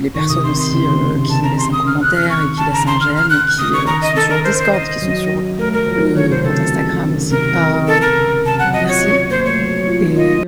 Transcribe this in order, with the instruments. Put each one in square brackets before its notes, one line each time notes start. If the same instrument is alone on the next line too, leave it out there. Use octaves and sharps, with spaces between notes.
[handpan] D#3 [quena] C#6
[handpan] C3 [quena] D#6
[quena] C6
C6
[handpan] C#3
D#3
C#3
C3
[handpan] C#3 [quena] A5
[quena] A#5
C6
D#6
F6
F#6
F6
C#6
[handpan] D#3
[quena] A5
[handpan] C#3 [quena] A#5
[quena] C6
F6
F6
F#6
[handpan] C#3 [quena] D#6
[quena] C#6
[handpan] D#3 [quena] A#5
[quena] D#5
A4
A#4
C5
C5
D#5
[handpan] F#3
[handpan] A3 [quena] A#4
[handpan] F#3 [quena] A#4
[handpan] F3
D#3
[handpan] D#3 [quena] C#5
[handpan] C3 [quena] C5
[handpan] C#3 [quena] A4
[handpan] D#3
C#3
[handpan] C3 [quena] A#4
[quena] A4
A#4
[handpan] C#3
[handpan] C3 [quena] A5
[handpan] C#3
[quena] F#5
[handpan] F#3
[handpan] F3 [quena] D#5
[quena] C#5
[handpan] A#3 [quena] C5
[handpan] A3 [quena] C#5
[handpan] F#3
F4
D#4
[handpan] F4 [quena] D#5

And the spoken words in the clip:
les personnes aussi euh, qui laissent un commentaire et qui laissent un j'aime et qui euh, sont sur le Discord, qui sont sur le compte Instagram aussi. Euh, merci. Et